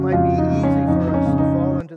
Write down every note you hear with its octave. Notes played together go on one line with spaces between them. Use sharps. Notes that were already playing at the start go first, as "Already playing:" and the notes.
Already playing: F2 C#3 F#4
F2 F4
D#4
C#3
C#4
F2 D#4
D#4
C#4
C#3
D#4